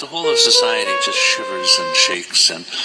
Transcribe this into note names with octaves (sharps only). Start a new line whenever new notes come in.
A#4
B4
C#5
C5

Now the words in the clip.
The whole of society just shivers and shakes and